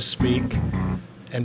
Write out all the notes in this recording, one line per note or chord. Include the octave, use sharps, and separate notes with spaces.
B1 F#2 A#3 C4
D#2 A2 C#3 F3
B1 F#2 B2 D3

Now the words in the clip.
speak, and